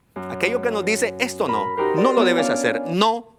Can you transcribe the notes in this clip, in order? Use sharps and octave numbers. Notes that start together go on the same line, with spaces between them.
F#2
A#4 B5
D#4 F#4 G4 A#4 C5
D5 C6
B3 E4 F#4 C#5 D5
C#4 D4 D5 F5 G#5